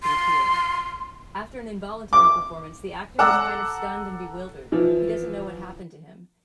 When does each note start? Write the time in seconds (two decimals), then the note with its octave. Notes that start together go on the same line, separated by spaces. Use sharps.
0.03 C6
2.13 D6
3.18 A4 F#5 A#5 D6 E6
4.72 E3 F3